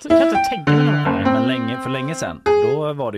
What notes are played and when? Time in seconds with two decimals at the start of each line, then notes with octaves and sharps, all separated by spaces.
0.10 E4
0.35 G5
0.67 D3
1.06 F#1
1.25 C4
2.46 G#4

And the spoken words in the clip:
Jag kan inte tänka mig något Nej, men länge, för länge sedan, då var det